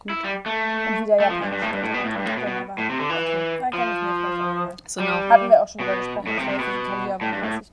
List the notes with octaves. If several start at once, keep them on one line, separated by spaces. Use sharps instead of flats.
E4
G3
A3
A3
F3
G2
G2
A2
G2
A2
B2
A2
G2
A2
B2
B2
A2
C3
D3
E3
F3
G3
B2
A2
C3
C3
B2
A2
G2
A2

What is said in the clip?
gut. Und wieder japanische Literatur. Wunderbar. Okay, na gönne ich mir vielleicht auch nochmal. auch Hatten wir auch schon drüber gesprochen, als wir letztens in Thalia waren, weiß ich